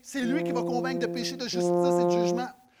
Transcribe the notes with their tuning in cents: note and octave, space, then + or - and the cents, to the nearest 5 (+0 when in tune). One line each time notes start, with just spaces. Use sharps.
F3 -30
F3 +5